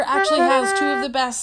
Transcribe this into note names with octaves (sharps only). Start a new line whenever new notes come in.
G4
D#5
F4
C5
G4